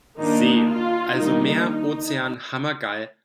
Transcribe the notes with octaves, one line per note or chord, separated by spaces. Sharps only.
D#3 A#3 D4 D#4
F4
D#3 G3 A#3 D4 D#4
D#4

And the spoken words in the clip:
Seen. Also Meer, Ozean, hammergeil,